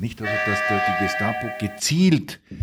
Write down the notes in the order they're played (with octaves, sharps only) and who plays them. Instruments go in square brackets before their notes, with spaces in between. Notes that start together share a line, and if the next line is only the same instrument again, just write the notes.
[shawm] G4 [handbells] D#5 A6 [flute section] F#5 G#6